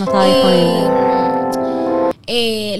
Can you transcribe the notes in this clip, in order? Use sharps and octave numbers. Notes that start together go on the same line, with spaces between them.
C3 C5 E5
B3
F3 B4 D5
C3
C3 F4 A4
B3
F3
C3
C3 E4 G#4
B3
G#4
F3 F4 A4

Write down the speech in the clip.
no estaba disponible. Eh,